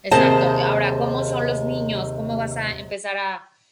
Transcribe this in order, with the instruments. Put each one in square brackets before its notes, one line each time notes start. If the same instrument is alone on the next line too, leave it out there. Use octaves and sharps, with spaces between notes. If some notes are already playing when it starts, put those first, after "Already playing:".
[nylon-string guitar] D#2 C3 G#4 C5 D#5 A5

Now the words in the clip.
Exacto. Ahora, ¿cómo son los niños? ¿Cómo vas a empezar a...